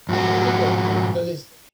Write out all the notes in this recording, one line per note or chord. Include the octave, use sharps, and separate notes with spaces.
F2 G#2 F#4